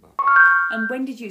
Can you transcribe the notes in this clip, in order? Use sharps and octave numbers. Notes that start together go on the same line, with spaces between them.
C#6
F6
G6